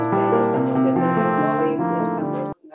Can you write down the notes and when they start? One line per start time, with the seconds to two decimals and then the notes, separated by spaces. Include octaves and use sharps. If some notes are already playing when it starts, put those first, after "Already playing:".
Already playing: A#2 D4 E4
0.12 G3
0.32 A#3
0.54 C3
0.75 C3
0.95 F3 C4
1.17 A3
1.38 D3
1.59 E4
1.79 F3 A#3
2.00 A3
2.21 D3 G3